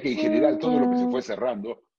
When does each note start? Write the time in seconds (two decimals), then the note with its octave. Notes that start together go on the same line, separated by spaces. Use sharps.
0.17 D#4
0.65 B3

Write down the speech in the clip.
que en general todo lo que se fue cerrando